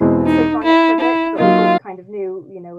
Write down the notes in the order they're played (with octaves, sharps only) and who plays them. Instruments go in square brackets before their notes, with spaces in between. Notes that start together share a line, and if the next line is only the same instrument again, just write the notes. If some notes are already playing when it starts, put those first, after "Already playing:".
Already playing: [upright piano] E2 B2 G#3 C4 E4
[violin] D#4
E4
E4
[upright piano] F#3 A#3 D#4 [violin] F4